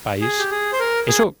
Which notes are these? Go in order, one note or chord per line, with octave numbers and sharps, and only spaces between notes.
G#4
G4
G#4
C5
A#4
G#4